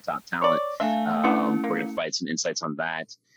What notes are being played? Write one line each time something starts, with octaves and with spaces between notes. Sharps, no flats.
C#5 D5
A3 D4 E5 F5 G#5
D3 B3 C#4 D4 E4 C#7
A#3